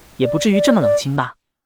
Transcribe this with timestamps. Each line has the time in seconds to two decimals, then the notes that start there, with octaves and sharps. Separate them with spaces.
0.23 D5
0.53 D5
0.81 D5